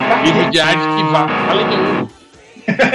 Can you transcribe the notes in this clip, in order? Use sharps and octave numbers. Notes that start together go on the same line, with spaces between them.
C3 G#3 A3
D#3
G#2 B2 D#3 F#3